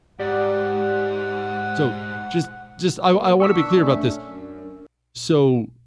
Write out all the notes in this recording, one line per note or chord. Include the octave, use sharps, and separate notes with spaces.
G#2 G4 D5 F#5
A#3 B3
D4 C#6 E6 B6
A3 C#4 D4
F#2